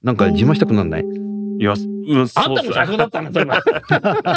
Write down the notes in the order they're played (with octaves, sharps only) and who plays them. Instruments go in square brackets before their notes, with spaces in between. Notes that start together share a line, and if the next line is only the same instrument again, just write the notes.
[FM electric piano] G#3 G4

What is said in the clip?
なんか自慢したくなんない？いや、うん、あんたも社長だったの、それは。